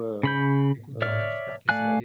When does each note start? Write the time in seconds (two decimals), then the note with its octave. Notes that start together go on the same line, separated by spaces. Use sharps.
0.23 C#3 B5 G6
1.02 C#5 D5 E5 F6
1.69 A3 D5 F5 G#5 F#6